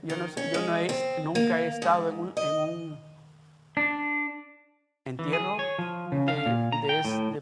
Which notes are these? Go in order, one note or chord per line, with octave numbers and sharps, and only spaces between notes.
D#3
C#4
G#3
C4
A#3
G#2
D#5
D4
E3
G#4
C#5
F3
C#3
F5
A#2
A#5
G5
A2